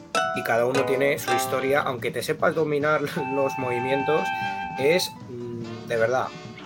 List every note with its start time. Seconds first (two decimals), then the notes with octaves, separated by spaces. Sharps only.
0.15 E5 F#5
0.75 G#3 B3
1.28 C3 C4 G4
3.17 G5 A5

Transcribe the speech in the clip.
y cada uno tiene su historia. Aunque te sepas dominar los movimientos, es mm, de verdad